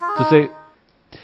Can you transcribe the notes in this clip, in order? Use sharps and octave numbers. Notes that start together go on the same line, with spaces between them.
F4
G#4
D#4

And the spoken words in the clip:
Entonces,